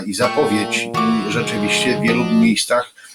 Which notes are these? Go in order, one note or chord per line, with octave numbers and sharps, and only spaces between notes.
A#2 A3 G5 C#6
E3 F#4 D6
D3 F3 G#3
F3 D4 F#4 D#5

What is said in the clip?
i zapowiedź. I rzeczywiście w wielu miejscach